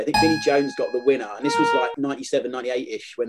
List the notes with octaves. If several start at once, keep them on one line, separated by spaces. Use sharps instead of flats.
G#5
A#4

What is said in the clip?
I think Vinnie Jones got the winner, and this was like 97, 98 ish when